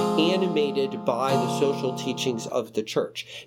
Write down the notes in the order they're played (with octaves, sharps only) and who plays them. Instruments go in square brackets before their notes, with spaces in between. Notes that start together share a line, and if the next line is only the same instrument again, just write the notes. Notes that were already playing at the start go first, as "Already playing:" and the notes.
Already playing: [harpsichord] F3 G#3 C4 F4 G#4
C#3 F3 A#3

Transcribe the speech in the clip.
animated by the social teachings of the church.